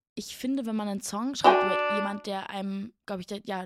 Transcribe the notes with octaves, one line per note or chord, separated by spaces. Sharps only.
D4 F#4 G5 G#5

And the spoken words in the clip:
ich finde, wenn man einen Song schreibt über jemand, der einem, glaube ich, der, ja,